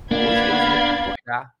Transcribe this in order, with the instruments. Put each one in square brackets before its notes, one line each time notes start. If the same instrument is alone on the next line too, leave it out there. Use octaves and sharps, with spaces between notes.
[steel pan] A#3 [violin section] B3 B5 G#6 [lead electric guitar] D4 [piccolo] F5